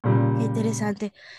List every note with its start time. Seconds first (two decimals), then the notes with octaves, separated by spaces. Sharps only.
0.04 A#2 C#3 G3